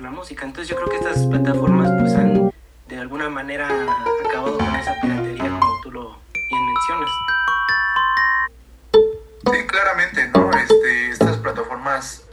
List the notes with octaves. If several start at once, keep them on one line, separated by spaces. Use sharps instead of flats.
C5
G#4
F4
C3
C#4
C5
F#3
F5
A#3
G3
G4
G#4
B5
A#4
A4
A3
D2
A#6
G5
B2
F4
F#2
C6
D7
B5
E6
F#7
G6
C#6
A6
C6
A#6
A4
B3
F#2
A#5
A4
A1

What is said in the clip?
la música. Entonces yo creo que estas plataformas pues han de alguna manera acabado con esa piratería como tú lo bien mencionas. Sí, claramente, ¿no? Este, estas plataformas